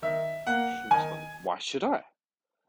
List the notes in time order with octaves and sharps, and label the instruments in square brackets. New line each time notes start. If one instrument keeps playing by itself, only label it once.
[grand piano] D#3 E5
A#3 F#5
D#3 G#5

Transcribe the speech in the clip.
He responded, why should I?